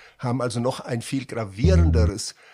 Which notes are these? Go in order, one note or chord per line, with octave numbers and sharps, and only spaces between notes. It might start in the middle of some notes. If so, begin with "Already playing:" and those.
E2